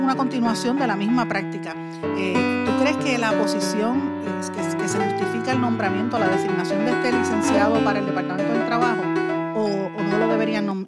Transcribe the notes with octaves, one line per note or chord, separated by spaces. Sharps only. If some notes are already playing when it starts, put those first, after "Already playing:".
Already playing: F#3 D4
D3
F#3
E3
E3
E3
E3
G2 A3
G2 B3
G2 C4
D3
F#3 D4
F#3
G2
F#3
E3 E4
F#4
A2 A4
G4
E3 F#4
A2
G2 F#4
E3 E4
F#4
G4
E3 F#4
D4
E3
F#4
F#2 F#4
E4
F#2 C4
D4
D3 C4
D3
E3 D4
F#4
E4
E3
F#4
E3 E4
F#4
E3 E4
E3
E3
F#4
E4
E3 D4